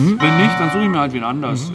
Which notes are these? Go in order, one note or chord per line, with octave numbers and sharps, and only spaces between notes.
C#4 D5 F#5 A#5 C6 D6 E6 A#6